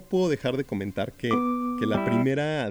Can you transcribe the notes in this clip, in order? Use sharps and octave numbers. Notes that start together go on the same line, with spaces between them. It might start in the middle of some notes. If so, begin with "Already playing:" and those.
B3 D6
G3 E4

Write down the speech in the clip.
puedo dejar de comentar que, que la primera